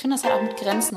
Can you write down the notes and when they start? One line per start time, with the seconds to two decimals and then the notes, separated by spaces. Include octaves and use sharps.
0.23 G4 A#4 C5 A5
0.71 D#4 F#4